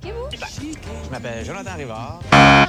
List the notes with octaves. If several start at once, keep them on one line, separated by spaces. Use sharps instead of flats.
C#2